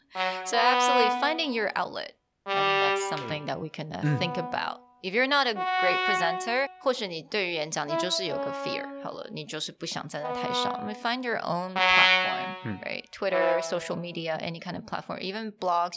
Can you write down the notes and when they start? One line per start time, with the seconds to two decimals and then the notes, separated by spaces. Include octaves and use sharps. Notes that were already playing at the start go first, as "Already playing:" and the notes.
0.16 F#3
0.54 B3
2.47 G3
4.03 B3
5.57 F#4
7.89 E4
8.28 C#4
10.22 B3
11.76 F#3
13.31 E3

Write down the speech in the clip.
So absolutely finding your outlet. I think that's something that we can uh, Mm. think about. If you're not a great presenter, 或许你对于演讲你就是有个 fear，好了，你就是不想站在台上。I mean, find your own platform, Mm. right? Twitter, social media, any kind of platform, even blogs.